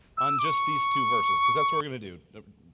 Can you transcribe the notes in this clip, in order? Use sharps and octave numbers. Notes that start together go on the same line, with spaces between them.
E6
D6
C#6